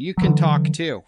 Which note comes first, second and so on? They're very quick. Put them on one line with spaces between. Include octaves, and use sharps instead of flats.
F#3 E3 D3